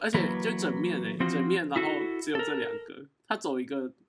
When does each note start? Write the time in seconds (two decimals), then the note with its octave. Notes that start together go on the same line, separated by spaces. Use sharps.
0.14 E3 F#3 A#3 B4
1.20 F3 C4 F4 F#4
1.76 E4 F#4 A4
2.35 A4 A#4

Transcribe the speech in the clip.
而且就整面哎，整面然后只有这两个，它走一个